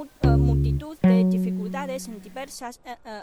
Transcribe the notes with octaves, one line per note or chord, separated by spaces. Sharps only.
C#2
F#3